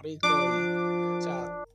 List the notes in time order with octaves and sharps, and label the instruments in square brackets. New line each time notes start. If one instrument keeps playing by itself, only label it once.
[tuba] F3 [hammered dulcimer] D4 [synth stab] D6